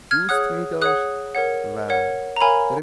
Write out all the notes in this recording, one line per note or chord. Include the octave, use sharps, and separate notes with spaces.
F6 G#6
G#4 C#5 F#5 D#6 F#6
G#4 C#5 F#5 D#6 F#6
A#4 C#5 F#5
A#4 C#5 F#5
A#5
A#4 C#5 F5 G#5 B5